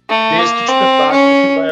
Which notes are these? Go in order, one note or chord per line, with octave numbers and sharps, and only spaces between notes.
A3
A#3
C4
C#4